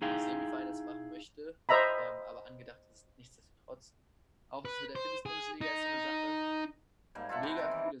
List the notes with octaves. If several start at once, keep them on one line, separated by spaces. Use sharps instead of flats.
D#4 E4 G#4 F5 G5
C5 D#5 E5 A#5 B5
B4
C5
G#4
D#4
G#2 G3 A#3
F4 A4 E5 F#5
G3 C4 E4 D5
C3 D#3 B4
E3